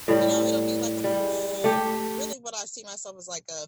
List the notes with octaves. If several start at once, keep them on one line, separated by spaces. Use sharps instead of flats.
A2 G3
G3
A3 G4